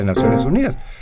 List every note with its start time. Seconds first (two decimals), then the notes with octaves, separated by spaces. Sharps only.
0.16 C3
0.20 C4
0.23 A#3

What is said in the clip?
de Naciones Unidas.